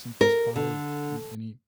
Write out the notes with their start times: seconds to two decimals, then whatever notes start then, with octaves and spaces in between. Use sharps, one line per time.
0.21 A#4
0.56 D3